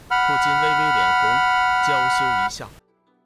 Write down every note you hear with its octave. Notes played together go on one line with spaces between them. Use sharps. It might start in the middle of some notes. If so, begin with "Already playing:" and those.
F#5 B5 F6